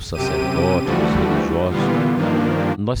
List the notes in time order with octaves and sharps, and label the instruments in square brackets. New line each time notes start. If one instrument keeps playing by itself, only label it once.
[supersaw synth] F#2 C3 G4 D#7
D3 E3 F3 G3 A3 F#4
A#2 D3 E3 G3 B3 F4
G2 D#3 F3 A#3 D4